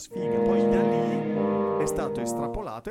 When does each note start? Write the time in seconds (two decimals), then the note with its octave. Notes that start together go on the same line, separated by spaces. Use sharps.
0.13 A#2 D#3 G#3 B3 A#4
1.35 G2
2.15 A#2